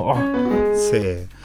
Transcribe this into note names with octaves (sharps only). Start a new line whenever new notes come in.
C#4 C#5
B3 B4
F#4
G#3 G#4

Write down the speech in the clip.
Oh. Sí.